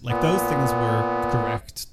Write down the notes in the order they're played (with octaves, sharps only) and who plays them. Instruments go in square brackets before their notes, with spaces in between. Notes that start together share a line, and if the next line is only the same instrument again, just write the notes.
[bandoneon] A#2 B3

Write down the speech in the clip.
Like those things were correct.